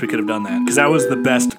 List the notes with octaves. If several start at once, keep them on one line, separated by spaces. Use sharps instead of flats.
D#4
B5
B3
F4
B4
G4
B3
B3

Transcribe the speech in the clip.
we could have done that because that was the best